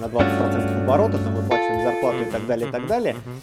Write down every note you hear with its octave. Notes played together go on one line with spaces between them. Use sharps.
G2 A3 C#4 D4 F4 F#4
F4 A4